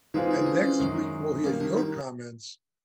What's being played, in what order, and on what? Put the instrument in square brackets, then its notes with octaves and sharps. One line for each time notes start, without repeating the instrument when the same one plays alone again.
[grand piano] E3 G#3 C4 F4 G#4 [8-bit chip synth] D#4
[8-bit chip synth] D#4
D#4
D4
C#4
[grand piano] F#2 D#3 G#3
[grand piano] D#3 G3 A#3 D#4 [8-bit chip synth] C#4
[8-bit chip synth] D4
D#4